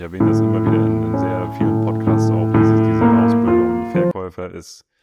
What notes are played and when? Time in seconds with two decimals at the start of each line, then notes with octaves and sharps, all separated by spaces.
0.20 A2
0.66 A2
1.14 C#4
1.61 A2
2.07 A2
2.54 A2
3.01 A#3
3.48 F4
3.94 F3